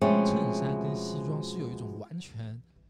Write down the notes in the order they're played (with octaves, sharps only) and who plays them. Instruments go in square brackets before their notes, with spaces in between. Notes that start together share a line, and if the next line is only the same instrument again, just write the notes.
[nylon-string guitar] B2 F3 G#3 A3 C4 C#4